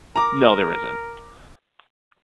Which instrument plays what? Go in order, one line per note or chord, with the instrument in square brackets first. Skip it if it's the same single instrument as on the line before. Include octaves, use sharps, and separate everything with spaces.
[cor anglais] A#4 [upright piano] A#5 D6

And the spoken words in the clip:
No, there isn't.